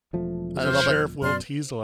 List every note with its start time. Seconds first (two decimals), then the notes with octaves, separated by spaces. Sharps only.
0.13 E1 F3 A3
0.62 C5 F6 G6
1.22 F#2 B2 D5 C6 F6